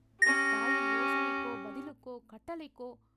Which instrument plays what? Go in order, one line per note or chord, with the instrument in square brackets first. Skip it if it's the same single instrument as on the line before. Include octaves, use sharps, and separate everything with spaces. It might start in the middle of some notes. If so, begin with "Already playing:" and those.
[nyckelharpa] C#4 G4 [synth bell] A#6